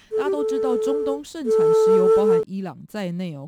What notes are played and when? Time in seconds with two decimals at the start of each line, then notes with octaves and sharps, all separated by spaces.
0.12 A4
0.24 G4
0.36 A4
1.46 A4